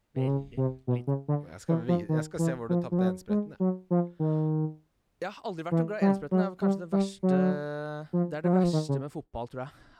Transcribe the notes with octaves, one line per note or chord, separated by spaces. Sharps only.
C3
C#3
C3
B2
C#3
D3
E3
F3
D#3
E3
F3
F3
F#3
G#3
F#3
F3
D#3
E3
G3
F#3
G3
G3
F#3
F3
F3
F#3
F3
D#3
C#3